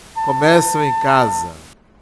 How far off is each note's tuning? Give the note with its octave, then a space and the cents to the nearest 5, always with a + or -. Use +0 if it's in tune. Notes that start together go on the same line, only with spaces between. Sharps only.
A5 +25